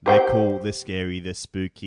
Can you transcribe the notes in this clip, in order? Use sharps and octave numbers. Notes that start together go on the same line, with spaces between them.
G4 C5 G5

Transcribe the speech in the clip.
They're cool. They're scary. They're spooky.